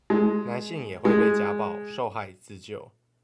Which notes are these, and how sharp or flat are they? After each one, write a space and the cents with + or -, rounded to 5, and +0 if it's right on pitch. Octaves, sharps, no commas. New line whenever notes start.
G#3 +10
G#3 -5